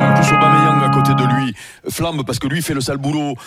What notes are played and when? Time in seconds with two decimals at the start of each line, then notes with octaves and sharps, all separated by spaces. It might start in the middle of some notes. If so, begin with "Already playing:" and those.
Already playing: C#3 F3 G#3 C#4
0.28 G#4